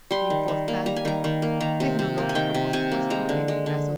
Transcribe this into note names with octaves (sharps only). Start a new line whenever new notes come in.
G3 C6
D#3
D#3
A#3
G3 A#5
G#5
D#3 A#5
D#3
A#3
D#3 A#5
C3
C3
A#3
G#5
D#3 G5
C3
C3 G#5
A#3
G#3 A#5
D3
G#3
D3